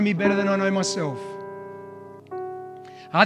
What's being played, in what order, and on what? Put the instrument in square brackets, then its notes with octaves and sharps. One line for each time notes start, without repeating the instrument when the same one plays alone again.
[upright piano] G3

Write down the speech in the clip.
me better than I know myself. Are